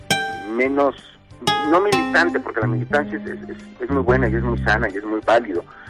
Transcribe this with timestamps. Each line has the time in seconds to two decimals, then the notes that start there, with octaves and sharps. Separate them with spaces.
0.10 G5
1.47 G#4
1.92 C4
2.62 B2
2.90 G#3
3.90 F2
4.08 C2